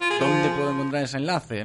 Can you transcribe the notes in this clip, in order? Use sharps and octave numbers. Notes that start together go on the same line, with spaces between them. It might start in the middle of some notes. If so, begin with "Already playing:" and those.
F4
G#4
F3